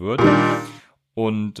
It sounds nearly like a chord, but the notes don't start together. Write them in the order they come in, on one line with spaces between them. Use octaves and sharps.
A#2 G3 D#3 D4